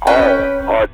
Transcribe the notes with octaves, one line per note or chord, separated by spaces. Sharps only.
C#4 B4 G5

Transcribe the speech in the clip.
own or